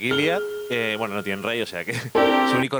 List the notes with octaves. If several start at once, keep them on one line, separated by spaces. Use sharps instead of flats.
G#4 F6 G7
C4 D4 E4 G4 A4 A#4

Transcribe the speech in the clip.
Gilead. Eh, bueno, no tienen rey, o sea que su único